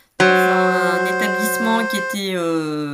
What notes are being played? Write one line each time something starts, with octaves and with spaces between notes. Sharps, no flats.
F#3 C5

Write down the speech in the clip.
dans un établissement qui était,